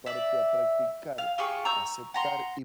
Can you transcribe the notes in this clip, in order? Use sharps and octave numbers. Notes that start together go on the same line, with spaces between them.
D5 E5
F5
F4 G4 G#4 C#6
A#5 C#6 E6 G6
F#5 A#5 C6